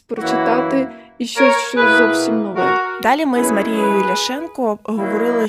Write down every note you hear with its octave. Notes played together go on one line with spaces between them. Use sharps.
F#2 E3 A#3 E4 F#4
A#4 C#5
B2 A#3 E4 G#4 B4
F#4 A#4
D#3 F#3 C#4 E4 G#4 B4
G#4 B4
D#3 F#3 A#3 E4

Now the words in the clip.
прочитати, і щось, що зовсім нове. Далі ми з Марією Ляшенко говорили